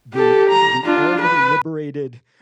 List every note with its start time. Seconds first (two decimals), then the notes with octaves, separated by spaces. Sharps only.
0.14 G4 A4
0.50 A#5
0.85 D4 F4
1.22 B4